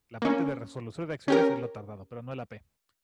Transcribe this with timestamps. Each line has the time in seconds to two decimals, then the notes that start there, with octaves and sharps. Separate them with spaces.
0.22 A#3 C#4
1.28 C#4 G4 A#4